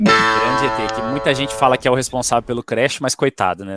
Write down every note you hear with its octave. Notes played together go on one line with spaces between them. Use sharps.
A2 A4